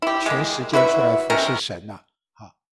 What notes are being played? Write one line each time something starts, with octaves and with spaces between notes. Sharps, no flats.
E4 G4
G#3 A#3
E4 F#4 B4 E5
C3 G#3 C#4 A#4